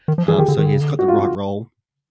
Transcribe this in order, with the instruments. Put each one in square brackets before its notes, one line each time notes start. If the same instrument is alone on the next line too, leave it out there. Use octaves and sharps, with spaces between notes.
[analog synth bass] D#3
F3
[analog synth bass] E3 [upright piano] G#4
[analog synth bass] D#3 [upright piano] G4
[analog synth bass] D3
D#3
D3
C#3
D3
[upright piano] F#4
F4
F4